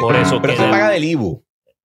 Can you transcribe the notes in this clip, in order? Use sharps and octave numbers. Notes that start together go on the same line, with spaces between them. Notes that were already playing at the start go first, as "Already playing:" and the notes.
Already playing: C6
F#2 D3
A2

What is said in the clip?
Por eso pero que se de- paga del IBU.